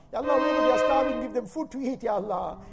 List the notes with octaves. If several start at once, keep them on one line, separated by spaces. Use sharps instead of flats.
D#4 C5 D#5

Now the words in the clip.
Ya Allah, wherever they are starving, give them food to eat, Ya Allah.